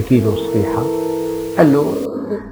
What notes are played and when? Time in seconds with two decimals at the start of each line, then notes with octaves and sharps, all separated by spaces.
0.13 E3 A4 A#4